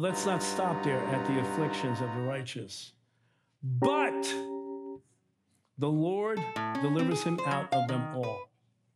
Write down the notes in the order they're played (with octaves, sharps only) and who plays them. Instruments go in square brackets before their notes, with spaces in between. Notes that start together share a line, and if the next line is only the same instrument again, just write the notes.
[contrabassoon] G2 [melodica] F#3 F4 B4 [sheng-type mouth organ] D#4 F#4 A#5
[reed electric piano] C#4 G4 A#5
[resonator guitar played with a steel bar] A4
A2
C#4
C4
G#4
C5
F#3
F5
D#3
B4